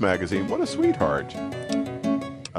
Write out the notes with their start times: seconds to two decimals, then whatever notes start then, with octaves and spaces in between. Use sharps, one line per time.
0.14 G#2 D5
0.31 G#3 A4
0.35 C#4
0.48 G#2 B4
0.65 G#3 C#5
0.69 C#4
0.82 B2 F#5
1.00 A3 C#4
1.18 B2
1.34 A3 C#4
1.52 B2 D5
1.69 A3 C#4
1.86 B2
2.03 A3 C#4
2.21 C#5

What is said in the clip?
magazine. What a sweetheart. Uh,